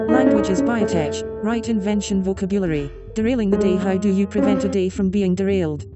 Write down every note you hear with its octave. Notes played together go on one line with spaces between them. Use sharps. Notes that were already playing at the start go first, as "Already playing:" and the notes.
Already playing: A3
D#4
C#4
C#4
D#4
C#4
A3
G#3
C#4
C4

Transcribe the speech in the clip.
Language is biotech, right invention vocabulary. Derailing the day How do you prevent a day from being derailed?